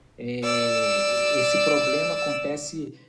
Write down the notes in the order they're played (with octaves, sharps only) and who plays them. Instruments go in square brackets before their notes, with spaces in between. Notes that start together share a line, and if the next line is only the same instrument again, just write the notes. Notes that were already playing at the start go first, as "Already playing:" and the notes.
[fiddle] D5 E6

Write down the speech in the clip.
é, esse problema acontece